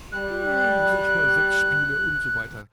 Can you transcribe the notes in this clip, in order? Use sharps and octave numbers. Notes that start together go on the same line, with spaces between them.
G3 F#6